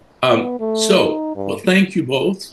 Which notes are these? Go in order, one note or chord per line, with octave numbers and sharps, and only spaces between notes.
B3
A3
D#4
G2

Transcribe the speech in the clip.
um, so, well, thank you both.